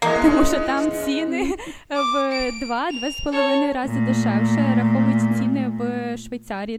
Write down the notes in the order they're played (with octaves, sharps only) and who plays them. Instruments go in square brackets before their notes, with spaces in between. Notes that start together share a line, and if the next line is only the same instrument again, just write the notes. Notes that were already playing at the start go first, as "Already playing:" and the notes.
[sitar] E2 G#3 [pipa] A#3
[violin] D6
D7
F7
A4 C#5
[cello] A#2 A3